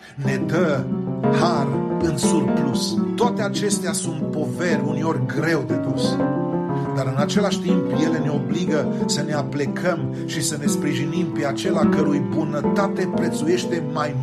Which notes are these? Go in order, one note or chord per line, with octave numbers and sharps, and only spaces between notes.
C3 G3
D#3
F#3
C3
F#3
C3
C#3 G#3 A#3
F3
C#3
F3
F3
F3
F3 G3 A3
F3
G#3 A#3
F3
F3 G3
A2
F#3
A2
D#3 G3
C3
D#3
F#3
F#3
C3
B2 F#3 G#3
B2
B2
A#3
B2 G3 A3
B2
B2
C3
D#3
D#3
D#3 C#4 D#4
C3
B3
F#3 C4
C#4
C#3 C4 D4
F3
F3
C#3
C#3
C#3
F#3
F#3
F#3
F#3 B3 C#4
B2
A#3 C4
B2
C#3
F#3
F#3
F#3 A3 B3
C#3 G#3 A#3
F#3 G3 A3
E3
C3
C3
E3 G3
E3
C3
E3
E3
A2
E3 F#3
E3
E3
A2
A2
A2
E3 G#3
G3
A2 F#3
E3 G3
F3
A2
A2
F3 G3 A3
F3
F3
B2 G#3 A#3
B2
F#3
B2 A3 B3
B2
B2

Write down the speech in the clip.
ne dă har în surplus. Toate acestea sunt poveri uneori greu de dus. Dar în același timp ele ne obligă să ne aplecăm și să ne sprijinim pe acela cărui bunătate prețuiește mai